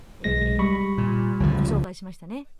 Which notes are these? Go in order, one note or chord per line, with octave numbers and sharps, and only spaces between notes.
B1 G#3 A#6
G3 B5 C#6
A#2
C#2 D3 F3